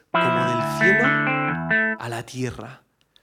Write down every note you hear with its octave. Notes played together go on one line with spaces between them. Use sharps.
F3 E4
D2
D2
A3
D3
C4
E2
A3